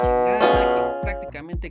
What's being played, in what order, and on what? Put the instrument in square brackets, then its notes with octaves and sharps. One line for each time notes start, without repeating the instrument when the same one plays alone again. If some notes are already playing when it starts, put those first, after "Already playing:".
Already playing: [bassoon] B2
[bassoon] B2 [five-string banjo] C#4 F4 G#4